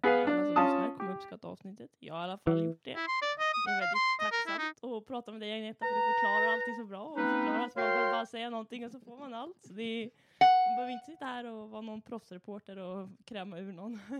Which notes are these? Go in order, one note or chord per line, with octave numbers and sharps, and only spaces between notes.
B3 G#4 B4 F5
D4
C#4 F4 A5 D#6
G4
E3
E4
C6
D5
D#5
D#6
F#5
F5
C6
D#5
A#4
E4
D#4
B4 A#5
A#3 C4 C#4 D#4 B4
F#4 A#4 C#5 F5 G5 C6
F#5